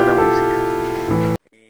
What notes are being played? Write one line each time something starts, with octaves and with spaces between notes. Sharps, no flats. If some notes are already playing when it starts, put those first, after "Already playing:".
Already playing: B2 E4 F4 G4
A4
A2 E3